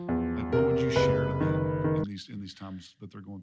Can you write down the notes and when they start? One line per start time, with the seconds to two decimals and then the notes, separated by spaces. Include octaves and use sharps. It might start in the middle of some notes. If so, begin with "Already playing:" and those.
Already playing: F3
0.08 E2
0.53 C3 A#4
0.96 F#1 B4
1.41 D#3
1.84 D#3